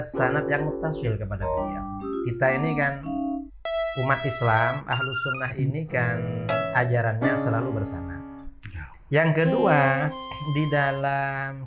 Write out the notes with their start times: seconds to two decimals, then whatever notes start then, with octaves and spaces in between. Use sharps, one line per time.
0.14 C#4 F4 G4 A4 B4 C#5
1.41 A#4 C#5 D#5 A5 A#5 C6
1.57 G3 D4 G5 D6
1.99 A3 C#4 G4 D#6 E6
2.13 F4
2.44 A#3 C4 D4 F#5 D6
3.03 C#4 D#4 E5 F5
3.65 E5
4.93 F6
5.34 D#6
5.59 C#3
5.87 G#2 E3
6.49 C#4 E5
7.21 C#3 C#4 D4 D#5 A6
9.43 C4
10.10 C6